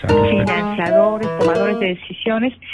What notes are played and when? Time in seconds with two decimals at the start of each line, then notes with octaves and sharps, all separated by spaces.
0.08 G#2 D4 A#4
0.47 G#3
0.86 E4
1.23 E3
1.41 E4 F#4 B4
1.55 A#3